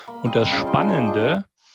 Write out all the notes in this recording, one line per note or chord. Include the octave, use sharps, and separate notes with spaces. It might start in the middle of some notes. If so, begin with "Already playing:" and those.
A#3 B5
G3 C4 A4 D#5
C#3 F3 F4
C5 D#5 G5 G#5
D#4 G4
F3 D4 D#4